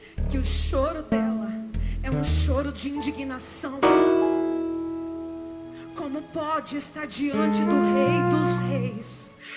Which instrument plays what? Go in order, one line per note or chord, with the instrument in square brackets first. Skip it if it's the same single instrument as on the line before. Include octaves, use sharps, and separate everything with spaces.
[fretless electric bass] D1
A3
E1
D3
D#2
[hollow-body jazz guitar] D#4 E4 F#4 A#4 D5 D#5
[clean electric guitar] G#3 [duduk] A4
[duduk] F4
[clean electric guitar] B1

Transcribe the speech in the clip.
que o choro dela é um choro de indignação. Como pode estar diante do Rei dos Reis?